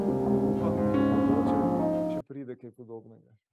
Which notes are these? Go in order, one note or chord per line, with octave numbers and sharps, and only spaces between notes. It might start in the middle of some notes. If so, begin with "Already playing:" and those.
Already playing: C#2 G3 A#3
C3
C#2
G#2
G#2
G#2
C#4
A#1
A#1
A#1
F3
D#4